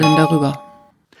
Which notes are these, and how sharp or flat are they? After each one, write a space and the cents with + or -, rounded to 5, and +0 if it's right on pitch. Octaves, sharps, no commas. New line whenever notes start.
D5 +0 G#5 +0 C#6 +0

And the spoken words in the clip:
denn darüber?